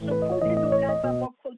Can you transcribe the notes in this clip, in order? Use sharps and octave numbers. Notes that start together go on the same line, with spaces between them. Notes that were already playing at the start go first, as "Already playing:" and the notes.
Already playing: A2 E3
B4
D#5
C#5
A2 E3 D#5
D#5
C#5
D#5
B2 D#5